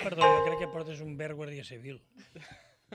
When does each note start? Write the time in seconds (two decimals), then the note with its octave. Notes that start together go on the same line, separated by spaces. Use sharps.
0.21 A#4 C5 G#5 C6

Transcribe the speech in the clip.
Perdó, jo crec que portes un verd guàrdia civil.